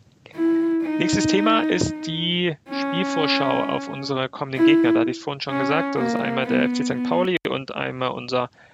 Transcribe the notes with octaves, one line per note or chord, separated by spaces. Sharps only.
E4
D#4
C#4
E4
C#4
A#3
B3
B3